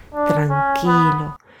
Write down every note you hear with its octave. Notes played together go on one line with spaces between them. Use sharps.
D4
C#4
B3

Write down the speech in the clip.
tranquilo,